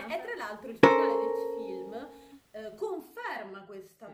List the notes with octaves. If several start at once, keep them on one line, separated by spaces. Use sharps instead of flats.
C#4 A4 A#4 C5